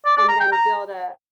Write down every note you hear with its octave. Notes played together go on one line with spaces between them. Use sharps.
D5
D5
A#5
G5
A#5